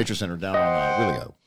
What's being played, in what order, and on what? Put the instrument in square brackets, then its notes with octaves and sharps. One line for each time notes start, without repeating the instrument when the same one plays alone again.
[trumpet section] C5 F#5 G5 [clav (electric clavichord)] D#5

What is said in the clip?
Nature Center down on uh, Willeo.